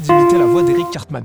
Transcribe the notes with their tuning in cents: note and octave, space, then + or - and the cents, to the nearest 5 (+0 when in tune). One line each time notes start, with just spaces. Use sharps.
F4 -10